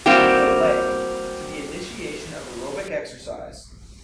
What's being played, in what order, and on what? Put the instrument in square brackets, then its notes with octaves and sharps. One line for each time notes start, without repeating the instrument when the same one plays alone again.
[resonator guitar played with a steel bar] G3 A#3 C4 E4 F#4 G4